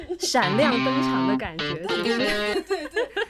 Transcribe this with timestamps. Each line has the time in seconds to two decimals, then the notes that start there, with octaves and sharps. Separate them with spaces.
0.43 D3
0.53 C3
0.62 A#2
0.72 C3
1.60 D3
1.90 F3
2.05 A#3
2.20 G#3